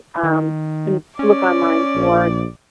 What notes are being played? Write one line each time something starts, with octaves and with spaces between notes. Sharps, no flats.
D#3
C#4 D5
A#1